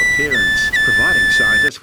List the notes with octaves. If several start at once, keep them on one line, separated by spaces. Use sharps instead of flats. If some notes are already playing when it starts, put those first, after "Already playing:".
Already playing: B6
B6
A6
B6
A6